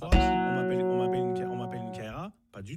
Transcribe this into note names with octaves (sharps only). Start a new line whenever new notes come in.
F#3 A#3 E4